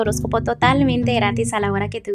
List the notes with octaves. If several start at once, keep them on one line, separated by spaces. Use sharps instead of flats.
G1 D2 B2
D2 A2 D#3 E3
A#1 G2 B2 A#3
G#1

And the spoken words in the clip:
horóscopo totalmente gratis a la hora que te